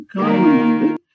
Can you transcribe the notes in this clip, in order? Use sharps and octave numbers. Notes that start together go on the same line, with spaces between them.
D#3 A#3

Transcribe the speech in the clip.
காரணம் வந்து